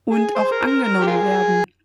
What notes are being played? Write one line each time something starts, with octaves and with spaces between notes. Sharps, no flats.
G#4
C5
A#4
A#4
A#4
G4
F4 G#4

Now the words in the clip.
und auch angenommen werden.